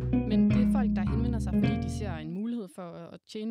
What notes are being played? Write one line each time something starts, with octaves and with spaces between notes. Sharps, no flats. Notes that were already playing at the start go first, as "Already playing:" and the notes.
Already playing: B1 B2
B3
G#3
A#1 A#2 G#3
C#2 B2
G#3
E1 D#2 C#3 A#3